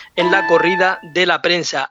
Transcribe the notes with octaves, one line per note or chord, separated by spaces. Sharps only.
E4 A5 B5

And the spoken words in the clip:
en la corrida de la prensa.